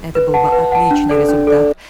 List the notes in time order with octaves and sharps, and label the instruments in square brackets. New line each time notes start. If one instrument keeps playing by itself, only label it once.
[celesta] B4
F#5 A5
B4
F#5 A5
D4
A4 D5
D4
A4 D5